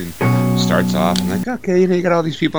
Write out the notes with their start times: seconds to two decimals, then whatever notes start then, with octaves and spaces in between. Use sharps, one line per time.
0.21 B2 F#3 C#4 G#4 C#5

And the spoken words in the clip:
And starts off, I'm like, okay, you know, you got all these people.